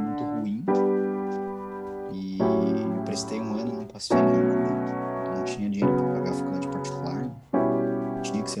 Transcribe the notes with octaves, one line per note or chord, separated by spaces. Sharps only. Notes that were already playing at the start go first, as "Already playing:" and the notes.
Already playing: D3
G3 B3 D4 G4
A2 F#3 C#4 E4 G4
B2 F#3 A3 C#4
C#3 F#3 B3
B2 G3 C#4 E4 G4